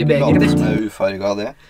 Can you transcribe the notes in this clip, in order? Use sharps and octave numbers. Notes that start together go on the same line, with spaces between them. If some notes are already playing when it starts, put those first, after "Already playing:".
Already playing: D2 D3 A#3
F2 D3 A#3 D4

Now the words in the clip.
i begeret ditt. som er ufarga av det.